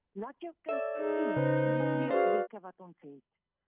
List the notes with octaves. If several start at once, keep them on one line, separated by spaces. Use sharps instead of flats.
A4 C#5 D5 E5
D#4 G#4
C#3 B4 C5
C#4 B4
F#4 G#4 B4 C5 D5 F5